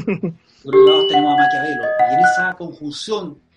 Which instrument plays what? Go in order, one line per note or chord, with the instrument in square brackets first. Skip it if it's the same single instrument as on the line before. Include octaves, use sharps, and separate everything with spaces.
[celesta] G4
F#7
F#5
G#6
D#5
F#5
F#6